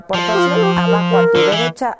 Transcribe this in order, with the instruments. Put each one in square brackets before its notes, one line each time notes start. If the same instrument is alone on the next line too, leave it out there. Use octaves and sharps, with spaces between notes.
[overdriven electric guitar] F3
[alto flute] G4
F4
A4
G4
A#4
A#4
[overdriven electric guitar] D3
E3